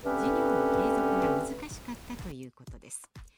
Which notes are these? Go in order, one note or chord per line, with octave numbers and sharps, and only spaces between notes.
D3 A3 C4 C#4 G4 B4